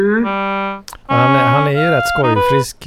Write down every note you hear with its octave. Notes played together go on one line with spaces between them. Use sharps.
G3
C#4
F5
D#4
B4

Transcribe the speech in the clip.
uh. han, han är ju rätt skojfrisk